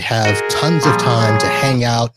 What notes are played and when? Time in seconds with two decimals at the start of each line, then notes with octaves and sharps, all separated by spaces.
0.25 F#4 G#4 A#4 D#5
0.83 A#2 F3 G3
1.18 G#4 C#5